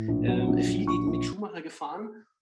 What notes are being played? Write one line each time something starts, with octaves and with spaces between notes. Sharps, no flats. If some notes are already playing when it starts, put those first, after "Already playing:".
Already playing: A2
A#1
F#3
A#1
F#3
A#1 C#6
A#1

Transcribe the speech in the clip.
Ähm, viel gegen Mick Schumacher gefahren